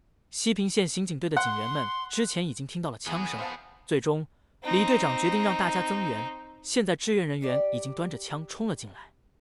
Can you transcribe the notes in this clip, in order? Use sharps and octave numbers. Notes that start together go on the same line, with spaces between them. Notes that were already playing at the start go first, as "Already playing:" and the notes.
F#5 C6
E2 B3 G#4
C5 F5 A5
C4 D#4
D#4 G4 D5